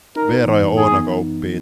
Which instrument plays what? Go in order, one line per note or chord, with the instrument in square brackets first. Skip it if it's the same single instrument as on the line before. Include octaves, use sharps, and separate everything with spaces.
[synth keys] D#4 [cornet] A#4
[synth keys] B3
E3
F#2
[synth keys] D#4 [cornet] G#4
[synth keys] B3